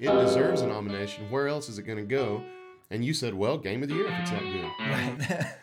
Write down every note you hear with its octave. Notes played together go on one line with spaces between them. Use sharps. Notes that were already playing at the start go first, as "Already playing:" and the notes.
F2 G#2 F#3 G3 B3 C#4
D4
F#4
G4
F3
F#4
B5
A2
B2